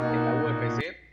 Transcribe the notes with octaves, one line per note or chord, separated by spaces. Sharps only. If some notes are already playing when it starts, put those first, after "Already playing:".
Already playing: B2 A#3 D#4 F#4
A#2